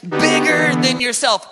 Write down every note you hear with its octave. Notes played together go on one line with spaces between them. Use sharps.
D3 B3 D#4 F#4 G4
D3 E3 B3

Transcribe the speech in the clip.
bigger than yourself.